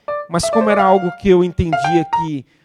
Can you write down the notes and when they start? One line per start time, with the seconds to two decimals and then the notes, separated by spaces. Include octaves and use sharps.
0.08 D5
0.43 E5
0.53 D5
0.61 C5
0.70 D5
0.79 F5
1.73 F5
1.84 G5
2.13 A#5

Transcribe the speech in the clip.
mas como era algo que eu entendia que